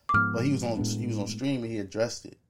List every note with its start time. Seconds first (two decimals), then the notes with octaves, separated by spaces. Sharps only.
0.09 D6
0.14 G#2 F3 B3 F6
0.77 A2 G#3 B3 D4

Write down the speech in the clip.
But he was on. He was on stream and he addressed it.